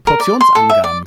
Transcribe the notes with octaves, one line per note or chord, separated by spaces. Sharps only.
A#4
D5
C6
A4
E5
D5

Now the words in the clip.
Portionsangaben